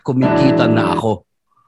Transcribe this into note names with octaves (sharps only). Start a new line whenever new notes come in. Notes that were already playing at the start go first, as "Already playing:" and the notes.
E3 F#3 G#3 D4 E4